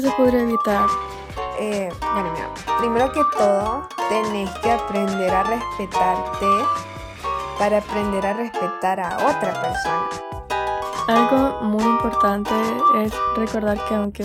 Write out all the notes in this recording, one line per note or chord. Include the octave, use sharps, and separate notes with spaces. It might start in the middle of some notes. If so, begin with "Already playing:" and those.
G#4 C5 D#5 B5
C#6
D6
C#6
G4 B4 D5 C6
F#4 A4 C#5 C6
C#6
D#4 G4 B4 D6
D#4 G4 A#4 D#6
D#6
D6
D5
F#4 A4
C#6
C#6
F4 A#4 C#5 C6
C6
B5
F5
D#5
G#4 C#5 E5
D#5
E5
E5
F5
F4 A4 D5 G#5
A5
C6
F#4 A#4 D#5 C#6
D6
D#6
D6
C#6
G#4 C#5 D6
E4
G4 A#4 C#5 C#6
C6
C6
E4 G4 B4 D#5 A#5
A5
F4 A4 D5 G#5
G5
F#5
E4 G#4 B4 D#5 G5
E5
F5
F#5
G5
E4 G4 B4 G#5
G4 B4 D#5 G#5
G#5
C#6
C6
C#6
D6
G#4 B4 D#5 C#6
G4 A#4 D#5
D6
D#4 G4 B4 D5 B5
C6
C#6
D6
G4 B4 D#5 D#6
G4 B4 D#5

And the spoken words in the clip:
se podría evitar? Eh, bueno, mira, primero que todo, tenés que aprender a respetarte para aprender a respetar a otra persona. Algo muy importante es recordar que aunque